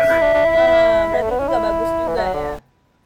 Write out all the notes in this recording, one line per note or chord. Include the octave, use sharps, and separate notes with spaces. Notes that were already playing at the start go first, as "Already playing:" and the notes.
Already playing: E5
E4
D4
D4
E4
E4
E4
B3
A3
B3
C#4
E4
E3
F#3
D3